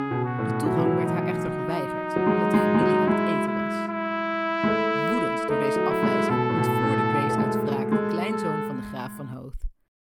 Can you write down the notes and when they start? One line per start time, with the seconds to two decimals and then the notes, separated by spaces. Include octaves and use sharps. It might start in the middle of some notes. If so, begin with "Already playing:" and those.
Already playing: C#3 G#4
0.11 B2
0.24 F#4
0.39 A2
0.66 F#3 E4
0.76 E3
0.86 F#3
1.06 D#4
2.16 F#3
2.27 G#3
2.54 G#3
2.74 G#3
2.81 F#3
3.07 G#3 E4
3.48 E4
3.88 E4
4.64 G#3
4.68 A3
5.49 A3 D#4
5.76 F#3
5.90 E4
6.03 G#3
6.30 B2 A4
6.49 A2
6.57 B2
6.83 A2
7.30 A3
7.38 G#3
7.91 G#3 A4
8.31 A4